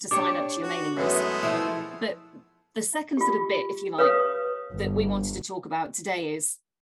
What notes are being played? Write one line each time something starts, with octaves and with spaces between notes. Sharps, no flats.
D4 G4 C#5 D6
F#4
F#2 E3 G#3 A3 B3
F3 E4
F4 G4
B4 C#5 F5 D#6
G1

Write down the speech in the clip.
to sign up to your mailing list. But the second sort of bit, if you like, that we wanted to talk about today is